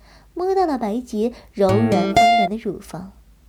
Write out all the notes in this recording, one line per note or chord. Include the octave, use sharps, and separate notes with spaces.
A2
G3
F5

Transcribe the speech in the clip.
摸到了白洁柔软丰满的乳房，